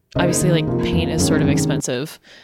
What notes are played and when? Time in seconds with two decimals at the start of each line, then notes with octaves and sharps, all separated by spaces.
0.15 C#3 A#3 D#4 G#4 C5 D#5
0.42 D#3
0.67 C3 F3 A#3 F4
0.93 F2
1.18 F#2 C3 D#3 G#3 C#4
1.31 G#2
1.44 F#2